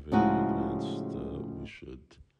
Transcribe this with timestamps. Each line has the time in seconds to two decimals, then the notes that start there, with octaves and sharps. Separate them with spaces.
0.12 A2 C#3 F3 G#3 D#4 F#4